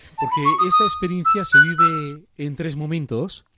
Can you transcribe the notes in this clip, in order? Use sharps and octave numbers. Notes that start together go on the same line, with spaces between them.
A5
B5
C#6
D#6
D#6
E6
F#6
E6